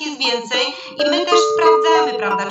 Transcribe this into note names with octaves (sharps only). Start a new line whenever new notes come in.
A#5
C5
D5
A4
A4
F#5
B5